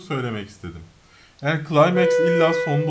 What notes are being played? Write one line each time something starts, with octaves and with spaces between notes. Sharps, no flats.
B4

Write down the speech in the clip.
söylemek istedim. Yani climax illa sonda